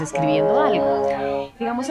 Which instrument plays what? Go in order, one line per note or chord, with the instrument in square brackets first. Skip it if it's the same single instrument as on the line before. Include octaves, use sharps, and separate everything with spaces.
[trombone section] C#3 G#3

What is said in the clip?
escribiendo algo. Llegamos